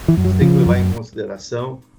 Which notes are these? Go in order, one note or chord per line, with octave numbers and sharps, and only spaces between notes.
E3
F#2
F#3
C#3 F3
F#2